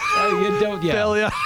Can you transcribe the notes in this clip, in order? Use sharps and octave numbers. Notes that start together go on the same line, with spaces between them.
G#4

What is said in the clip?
Oh, you don't, yeah. Failure.